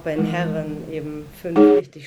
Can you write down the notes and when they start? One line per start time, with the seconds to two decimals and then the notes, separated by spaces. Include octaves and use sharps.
0.16 E3 G#3 D#4 A#4
1.56 G#3 D#4 G#4 C#5